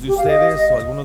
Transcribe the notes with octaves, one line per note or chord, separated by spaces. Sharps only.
G4
F5
D#5